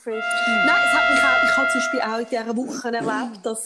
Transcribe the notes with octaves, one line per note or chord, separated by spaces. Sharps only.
E5 F5